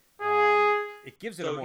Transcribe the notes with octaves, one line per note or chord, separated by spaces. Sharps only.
G#4